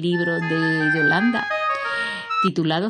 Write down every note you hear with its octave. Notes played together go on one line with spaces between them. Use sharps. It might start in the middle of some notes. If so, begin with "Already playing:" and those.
A5
G#4
A5
G5
G5
G#4
G#5
D#5
C#5
A#4
E6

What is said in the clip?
libro de Yolanda titulado